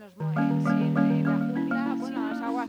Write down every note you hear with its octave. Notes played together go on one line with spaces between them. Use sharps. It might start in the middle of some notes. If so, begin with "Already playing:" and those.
D#3
G3 A#3 C#4
D#3
G3 A#3 C#4
D#3
G3 A#3 C#4
D#3
G3 A#3 C#4
A#3
C#4 E4
A#3
C#4 E4
A#3
C#4 E4
A#3
C#4 E4